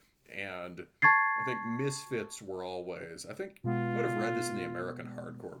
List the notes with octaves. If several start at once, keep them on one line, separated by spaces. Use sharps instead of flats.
A5 C#6 G#6 A6 C7
B2 G#3 B3 F4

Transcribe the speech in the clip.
and I think Misfits were always I think might have read this in the American Hardcore